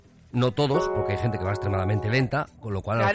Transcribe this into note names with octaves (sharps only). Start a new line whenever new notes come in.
F#3 G#3 F#4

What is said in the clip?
No todos, porque hay gente que va extremadamente lenta, con lo cual a los que